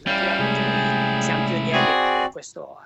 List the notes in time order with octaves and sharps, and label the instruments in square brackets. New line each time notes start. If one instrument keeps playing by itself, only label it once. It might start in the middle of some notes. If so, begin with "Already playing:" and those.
[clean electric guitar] G3 [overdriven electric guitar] C#4 E4 [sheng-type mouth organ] F5
[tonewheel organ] C3 G#3 A3 [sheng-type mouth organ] G#4
[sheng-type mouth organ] C4 F#4 D5 [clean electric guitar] G#4